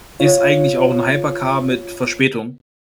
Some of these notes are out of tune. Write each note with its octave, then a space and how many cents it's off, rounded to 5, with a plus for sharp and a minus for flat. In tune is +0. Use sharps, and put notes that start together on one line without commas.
F4 +0 C#5 +0